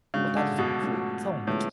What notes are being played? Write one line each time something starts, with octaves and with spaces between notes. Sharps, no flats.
G#2 C#3 G#3 D4 F#4
D3
B2
G#2 F3 A3 C#4 F#4
A2 D3 F3 G#3 B3